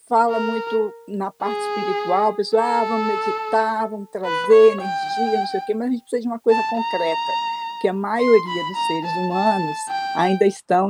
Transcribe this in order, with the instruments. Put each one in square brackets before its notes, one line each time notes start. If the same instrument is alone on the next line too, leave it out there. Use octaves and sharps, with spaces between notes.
[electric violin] A#4
G#4
A4
B4
C#5
G5
A5
A#5
C6
B5
A#5
A5
A5
G5